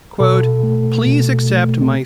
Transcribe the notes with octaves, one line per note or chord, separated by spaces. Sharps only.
B2 A4
A3
B2
A3
C4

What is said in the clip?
quote, Please accept my